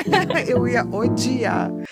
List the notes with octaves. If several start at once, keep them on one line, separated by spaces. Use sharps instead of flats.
F#2 C#3 E3 G#3
C2 A#2 F3
A2 F3 A#3 D#4
F3 A3 D4